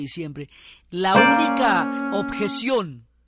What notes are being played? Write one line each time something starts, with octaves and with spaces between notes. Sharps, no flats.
A#3 C#4 C5 D5